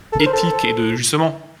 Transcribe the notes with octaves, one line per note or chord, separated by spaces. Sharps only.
A4
A#4
C5
A4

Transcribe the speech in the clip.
éthique et de justement